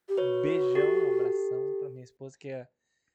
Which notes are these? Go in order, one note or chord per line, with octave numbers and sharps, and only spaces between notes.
G4
F#4 B4 C#5
G4 A4